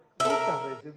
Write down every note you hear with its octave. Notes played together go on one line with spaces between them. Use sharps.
A4 A#4 E5